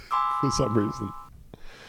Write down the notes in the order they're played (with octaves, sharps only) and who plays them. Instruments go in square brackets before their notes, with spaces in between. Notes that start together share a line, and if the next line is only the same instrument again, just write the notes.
[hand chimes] G#5 B5 C6 D6 E6